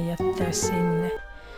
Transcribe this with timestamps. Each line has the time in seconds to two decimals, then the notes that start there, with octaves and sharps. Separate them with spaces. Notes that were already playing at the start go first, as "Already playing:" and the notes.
0.20 F#4
0.41 G#4
0.62 A4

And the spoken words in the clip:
jättää sinne–